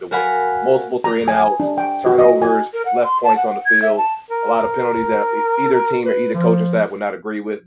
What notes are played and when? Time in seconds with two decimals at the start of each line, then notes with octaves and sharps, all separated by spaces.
0.11 F#4 A#4 F5 F#5 G#5 B5
1.04 A#5
1.28 G#5
1.60 D4
1.78 G5
2.06 F#4
2.19 D#5
2.42 G#5
2.73 A#4
2.85 F#5
3.04 C6
3.24 A5
3.36 F#5
3.65 G#6
3.82 E5
3.97 A5
4.31 A#4
6.06 B4
6.34 F3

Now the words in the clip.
to win. Multiple three and outs, turnovers, left points on the field, a lot of penalties that either team or either coaching staff would not agree with.